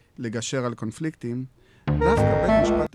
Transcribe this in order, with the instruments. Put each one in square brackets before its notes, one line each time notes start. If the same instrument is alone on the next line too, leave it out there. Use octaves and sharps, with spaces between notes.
[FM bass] D2
[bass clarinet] A#4
[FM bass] G#1 [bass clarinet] F2
[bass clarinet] A3
C#2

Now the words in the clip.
לגשר על קונפליקטים, דווקא בית משפט